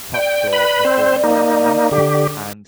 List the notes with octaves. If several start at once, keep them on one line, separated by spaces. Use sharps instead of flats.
D5 G5
B4 B5
C4 C5
A#3 D#4
D3 G4